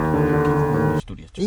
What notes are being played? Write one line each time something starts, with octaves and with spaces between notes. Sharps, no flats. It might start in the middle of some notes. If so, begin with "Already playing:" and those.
Already playing: D#2
D3
D3
D3
D#2